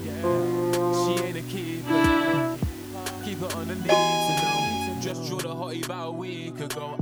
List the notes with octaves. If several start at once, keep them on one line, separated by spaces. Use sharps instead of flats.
F3
D4 E4
F#4 D#5 G#5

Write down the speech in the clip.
Yeah. She ain't a keeper though. Keep her on the need to know. Just drew the hottie about a week ago.